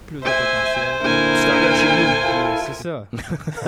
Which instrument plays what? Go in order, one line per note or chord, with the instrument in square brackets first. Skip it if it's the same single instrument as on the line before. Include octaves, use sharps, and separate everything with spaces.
[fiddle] C5 [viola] E5 G#5
[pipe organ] A#2 D3 E4 [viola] A#4 G#5
[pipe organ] E4 F4 A4